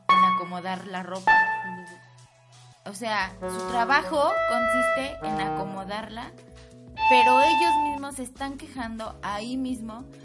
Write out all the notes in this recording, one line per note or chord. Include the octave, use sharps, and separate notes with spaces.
C#6
A5
F#3
E5
D#3
A5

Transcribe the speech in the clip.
En acomodar la ropa. O sea, su trabajo consiste en acomodarla, pero ellos mismos se están quejando ahí mismo